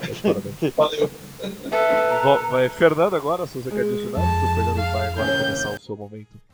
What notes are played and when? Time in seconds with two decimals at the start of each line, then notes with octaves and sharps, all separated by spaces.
1.72 A4 B4 E5
2.10 A#5
3.71 G#3
4.17 F2 A5
4.78 F5
5.18 D#2 C3 C#4 G6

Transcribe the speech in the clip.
Parabéns. Valeu. Vai, Fernando agora, seus recadinhos finais, porque o Fernando vai agora começar o seu momento